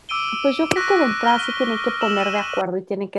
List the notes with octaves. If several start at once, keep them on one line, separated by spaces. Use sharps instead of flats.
D6 E6 D7 D#7 G7
C#6 F#6 A#6 B6
F6 G7
E6 E7 F#7
D#7